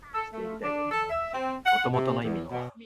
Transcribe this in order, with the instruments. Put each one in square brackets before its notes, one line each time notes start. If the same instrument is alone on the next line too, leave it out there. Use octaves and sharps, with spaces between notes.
[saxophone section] A4
A3
D4
A4
E5
C4
F#5
C3
E2
B2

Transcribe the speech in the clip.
していきたいですね。あの、元々の意味の